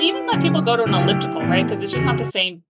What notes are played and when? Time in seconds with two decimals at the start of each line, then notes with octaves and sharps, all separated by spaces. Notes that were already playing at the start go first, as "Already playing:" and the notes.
Already playing: E4 G4
0.32 C#3 F#3 C#4
0.86 C#3 F#3 A3 D4 E4 G4
1.40 A2 E3 B3 D4
1.93 E2 C#3 F#4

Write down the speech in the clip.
even let people go to an elliptical, right? Because it's just not the same